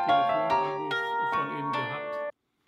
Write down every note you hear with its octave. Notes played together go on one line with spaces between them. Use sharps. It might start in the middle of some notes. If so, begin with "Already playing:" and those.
Already playing: F4 G5 A5
C#5 F5
E5
G4 A#5
A#4
A3 C#6
D4